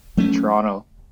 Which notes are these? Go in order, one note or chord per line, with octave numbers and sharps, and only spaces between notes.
F#3 A3 C#4